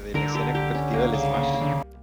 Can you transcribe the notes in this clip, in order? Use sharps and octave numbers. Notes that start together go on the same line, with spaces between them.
D3 A#4
G4
G4
C#4
A#3
C#3
A#3
A#3
D3